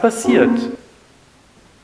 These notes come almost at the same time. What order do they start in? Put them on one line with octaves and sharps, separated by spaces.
F#4 C4 A#3